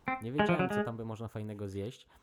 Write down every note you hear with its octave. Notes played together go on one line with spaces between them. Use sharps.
C4
G#3
F3
F#3
G#3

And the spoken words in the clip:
Nie wiedziałem, co tam by można fajnego zjeść.